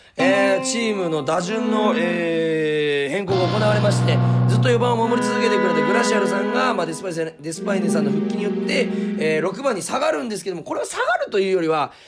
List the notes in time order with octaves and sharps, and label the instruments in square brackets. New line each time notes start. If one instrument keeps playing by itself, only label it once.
[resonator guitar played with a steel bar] C4
[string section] A3 B3
[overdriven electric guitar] B1 F4
[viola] G#3 B3
[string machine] F#3 G#3 A#3 G4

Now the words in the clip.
えー、チームの打順の、えー、変更が行われまして、ずっと4番を守り続けてくれたグラシアルさんが、まあ、デスパイネ、デスパイネさんの復帰によって、えー、6番に下がるんですけども、これは下がるというよりは、